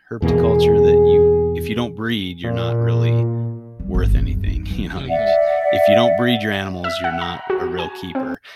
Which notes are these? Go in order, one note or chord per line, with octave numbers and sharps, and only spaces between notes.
E2 B2 A#3 G#4
A#2
G3
G#1
E1
F#2
D#4
E3
D5 E5 F#5
E5
F#5
A#5
F#4
G#5
C4